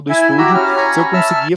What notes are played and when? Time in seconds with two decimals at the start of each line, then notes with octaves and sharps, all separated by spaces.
0.10 E4 E5 G#5
0.38 F#4 G4 A#5 B5 E6
0.54 C#4 F6
0.77 G#5 A#5 B5 C#6
1.13 E5 A5 E6 F6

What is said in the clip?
do estúdio se eu conseguia